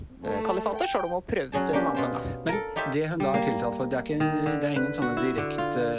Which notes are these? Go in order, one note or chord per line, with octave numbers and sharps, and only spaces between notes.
A3
G5
F#3 C#4 G#4 A5
A#3 C#4 D4 G4
B2 F4 C5
A4 A#4
D#4 F4 G4 C#5 E5
G3
A#3
D#3
D3
B4
F#4
E4
D3
F4